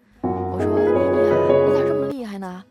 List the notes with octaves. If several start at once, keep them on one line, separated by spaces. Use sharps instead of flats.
F#2 F#4
F#2 D#4 G#4
G#4
B4
F#2 G#4 C#5
G#4 C#5
C#3 B4 D#5
G#4 C#5
G#3 G#4 C#5